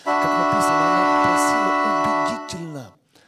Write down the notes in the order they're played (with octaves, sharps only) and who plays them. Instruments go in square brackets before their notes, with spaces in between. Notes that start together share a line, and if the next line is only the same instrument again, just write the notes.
[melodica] D4 F#4 E5 B5